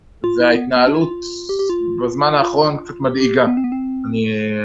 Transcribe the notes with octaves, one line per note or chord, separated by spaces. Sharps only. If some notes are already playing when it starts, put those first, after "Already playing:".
F4
E4
B3
B3
D4
E4
F4
G4
G4
F4
F4
G4
G4
B3
C4
B3
C4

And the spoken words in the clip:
וההתנהלות בזמן האחרון קצת מדאיגה, אני,